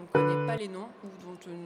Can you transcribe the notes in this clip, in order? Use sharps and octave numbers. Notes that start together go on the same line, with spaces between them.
D3 B4